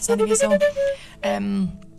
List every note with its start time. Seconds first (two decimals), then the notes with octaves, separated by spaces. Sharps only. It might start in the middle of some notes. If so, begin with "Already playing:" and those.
0.08 A#4
0.19 A4
0.29 A4
0.40 C#5
0.50 D5
0.60 D5
0.76 C#5
1.23 D5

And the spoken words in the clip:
das habe ich wie so, ähm,